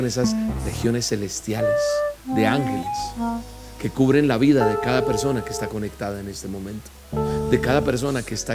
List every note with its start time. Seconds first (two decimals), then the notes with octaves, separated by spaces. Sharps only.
0.24 A3
0.48 C2
0.71 D#1
1.59 D5
2.25 C4
2.84 G#5
3.16 A#3
4.60 G#4 A4 F5 A5 E6
7.13 D2 A4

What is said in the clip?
en esas legiones celestiales de ángeles que cubren la vida de cada persona que está conectada en este momento, de cada persona que está